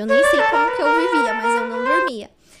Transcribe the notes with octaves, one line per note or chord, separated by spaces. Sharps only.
C#5
D5
A4
A#4
B4
A#4
B4
A#4
A4
A#4
B4
B4
C5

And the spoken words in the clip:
Eu nem sei como que eu vivia, mas eu não dormia.